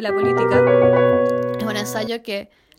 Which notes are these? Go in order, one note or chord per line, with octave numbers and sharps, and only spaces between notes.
G4
B2 G4
A#4
B2 B4
C#5
B2 C#5
B4
C#5
B2